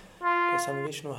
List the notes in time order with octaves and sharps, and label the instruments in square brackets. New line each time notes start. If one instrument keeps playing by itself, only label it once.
[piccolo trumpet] F4